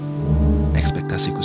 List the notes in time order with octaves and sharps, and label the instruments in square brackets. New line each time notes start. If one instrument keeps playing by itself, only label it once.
[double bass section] D2 D#3 G#3